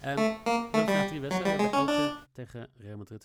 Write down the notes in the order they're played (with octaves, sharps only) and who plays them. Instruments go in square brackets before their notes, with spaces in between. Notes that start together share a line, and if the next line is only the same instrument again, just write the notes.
[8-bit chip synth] A3
A#3
A3
G3
F#3
G3
G#3
C#4
D4